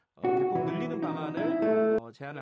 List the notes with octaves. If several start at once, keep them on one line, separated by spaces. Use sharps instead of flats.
F#4
E3
D#4
E4
A3